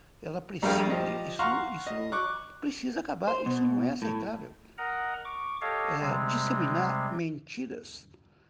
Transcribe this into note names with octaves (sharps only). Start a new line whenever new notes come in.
A#1 G2 A3 A#4 F5 G5
F3 G4 D#5
F5 F#5 A#5 C6 C#6
D#5
C#6 D6 F#6
C5
B2
A2
A#4 D#5 F#5 A#5
C#6 D6
G4 A4 C#5 D#5 F5
C3 G3 G#3 C4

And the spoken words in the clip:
Ela precisa, isso, isso precisa acabar, isso não é aceitável. É, disseminar mentiras